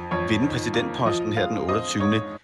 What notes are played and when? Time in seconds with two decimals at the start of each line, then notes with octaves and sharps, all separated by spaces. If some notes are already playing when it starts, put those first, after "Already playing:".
Already playing: F2
0.11 F2 C#5
0.43 D#3
0.74 A#3
1.05 F3 D#5
1.36 G#3 F5
1.69 C4 D#5
1.99 G#2 C#5